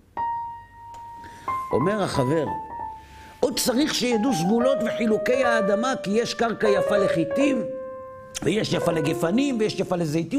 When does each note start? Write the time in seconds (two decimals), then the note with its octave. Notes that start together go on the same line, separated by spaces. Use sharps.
0.17 A#5
1.48 C6
1.71 B5
1.81 C6
2.14 B5
2.47 A5
2.70 A#5
2.79 A5
4.12 G#5
4.28 G5
4.44 F#5
4.60 D#5
4.78 D#5
5.11 D#5
5.33 C#5
5.43 D5
6.65 C5
6.76 C#5
6.87 D#5
6.97 D5
7.08 C#5
7.31 C#5
7.40 C5
8.73 B4
8.82 C5
8.92 B4
9.05 F4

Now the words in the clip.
אומר החבר, עוד צריך שידעו סגולות וחילוקי האדמה, כי יש קרקע יפה לחיטים, ויש יפה לגפנים, ויש יפה לזיתים.